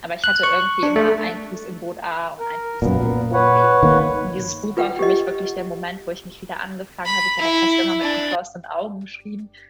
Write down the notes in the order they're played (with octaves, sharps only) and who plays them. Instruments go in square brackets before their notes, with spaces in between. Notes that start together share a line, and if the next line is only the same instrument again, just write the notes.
[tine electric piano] F#6
C#6
D4
A3
[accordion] A#4
[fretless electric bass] F#2 A#2 [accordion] B3
[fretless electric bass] A#2
[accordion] B4 C#5 F#5
[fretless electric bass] D#3 A#3
[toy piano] F4 B4 F#5 G5
G4 D#5
[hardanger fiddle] B5
E4
D4